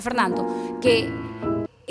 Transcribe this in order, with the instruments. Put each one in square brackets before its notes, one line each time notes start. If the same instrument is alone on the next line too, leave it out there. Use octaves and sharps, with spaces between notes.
[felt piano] A#3 B3
[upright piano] F#3 D4 [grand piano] F4 A#4 G#5
[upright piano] E1 A1 F7 [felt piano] A2 B6
[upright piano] E1 A2 G4 [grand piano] G#3 E4 [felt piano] E6